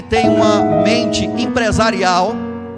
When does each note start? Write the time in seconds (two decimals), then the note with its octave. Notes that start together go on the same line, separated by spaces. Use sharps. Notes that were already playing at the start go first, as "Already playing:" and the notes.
0.16 F#5
0.23 A2 G#3 D#4 E5
0.42 E5
0.59 F#5
0.72 D#5
0.77 E5